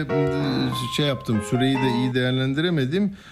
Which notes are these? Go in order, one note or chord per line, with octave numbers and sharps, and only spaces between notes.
F#4 A#4 E5
D2 D3 D#3
C6
G#4 C5
F5
G#3 A5 A#5 B6 E7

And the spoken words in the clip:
e, şey yaptım. Süreyi de iyi değerlendiremedim.